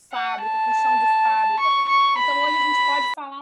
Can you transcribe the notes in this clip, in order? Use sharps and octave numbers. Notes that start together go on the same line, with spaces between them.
F#5
A5
C#6
C#6
B5